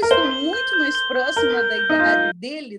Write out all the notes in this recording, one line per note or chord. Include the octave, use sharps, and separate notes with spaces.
A#4
C5 G7
G7
G6
G6
G7
G6
A#4 G7
G6
G6
D#4
F4 G6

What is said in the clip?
estou muito mais próxima da idade dele